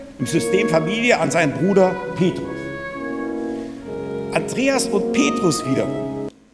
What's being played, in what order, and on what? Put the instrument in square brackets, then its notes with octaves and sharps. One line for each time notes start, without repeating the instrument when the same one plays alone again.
[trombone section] D#3 A#3 D#4 A#4 [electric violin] C#5
[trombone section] E2 C#3 E3 [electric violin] B4
[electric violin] B4
[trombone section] C#2 C#3 E3
[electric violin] C#5
[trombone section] B2 A#3 C#4 E4
[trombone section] F#2 C#3 G#3 [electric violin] A#4
[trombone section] G#1 G#2 F#3 A#3
[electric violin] D#5
[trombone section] C#3 G#3 D#4 G#4 [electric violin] E5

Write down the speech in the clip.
im System Familie, an seinen Bruder Petrus. Andreas und Petrus wiederum